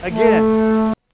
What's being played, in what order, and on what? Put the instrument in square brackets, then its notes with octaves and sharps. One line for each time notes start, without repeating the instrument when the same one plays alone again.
[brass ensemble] A3